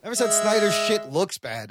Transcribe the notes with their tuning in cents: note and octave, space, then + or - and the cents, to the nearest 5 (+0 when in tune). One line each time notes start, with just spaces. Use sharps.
G#3 +0 E5 +0